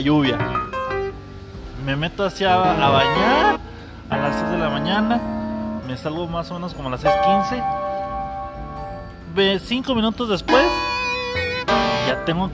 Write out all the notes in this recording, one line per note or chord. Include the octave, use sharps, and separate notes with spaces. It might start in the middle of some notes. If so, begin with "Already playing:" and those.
D4
B1
D#6
C5
G4
A2
D#3 E3 G#3
G2 A#2 D3
A#4 C#5 F5 A#5
G#3 C4 F#4 B4 C#6
A#3 C#4 D#4
A3 C#4 D#4 F4
D5 G5 C#6
D#4 F4 B4 D5 G#5 A#5 C#6
F2 A#6 C#7
B2 F#3 G3 A3 A#3 G4 D#5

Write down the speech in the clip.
lluvia. Me meto hacia a bañar a las 6 de la mañana, me salgo más o menos como a las 6.15 cinco minutos después, ya tengo